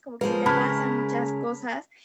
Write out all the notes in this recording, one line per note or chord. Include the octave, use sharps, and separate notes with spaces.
F3 G#3 A#3 A#4 B4
C#3 A5 B5 F6 G#6 B6